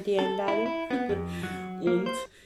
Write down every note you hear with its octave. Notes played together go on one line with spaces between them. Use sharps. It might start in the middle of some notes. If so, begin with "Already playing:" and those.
A4
E4
E4
B3
F2
F#3
A#3
C5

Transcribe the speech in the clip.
die Einladung. und